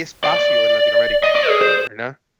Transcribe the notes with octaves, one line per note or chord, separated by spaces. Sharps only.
D5
D#5
D5
G#4
C5